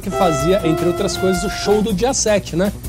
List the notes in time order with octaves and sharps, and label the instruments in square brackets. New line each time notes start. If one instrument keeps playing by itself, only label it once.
[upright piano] G4 [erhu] E5
[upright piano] F4 [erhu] E5
[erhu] F5
[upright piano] G4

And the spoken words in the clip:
que fazia, entre outras coisas, o show do dia 7, né?